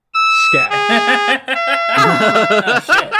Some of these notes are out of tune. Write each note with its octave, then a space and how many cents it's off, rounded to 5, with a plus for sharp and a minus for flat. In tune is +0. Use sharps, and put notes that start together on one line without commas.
E6 -10
G#4 -20
E5 +45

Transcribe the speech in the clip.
scabs." oh.